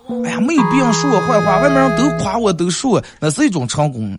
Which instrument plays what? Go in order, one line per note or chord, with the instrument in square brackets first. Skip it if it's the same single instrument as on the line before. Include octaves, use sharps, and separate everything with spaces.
[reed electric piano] A#3 B4
[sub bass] E3 [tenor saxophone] G#4 [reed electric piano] A#5 B5 C#6
[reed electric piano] C2 E5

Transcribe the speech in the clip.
哎呀，没有别人说我坏话，外面人都夸我，都说我，那是一种成功。